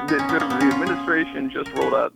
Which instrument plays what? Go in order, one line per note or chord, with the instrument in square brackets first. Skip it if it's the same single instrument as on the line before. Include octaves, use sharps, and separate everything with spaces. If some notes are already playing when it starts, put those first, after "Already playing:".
Already playing: [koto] B3
D#4
C#4
B3
A#3
B3
C#4
F4
G#4
A#4
C#5
B4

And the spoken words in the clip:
So the administration just rolled out.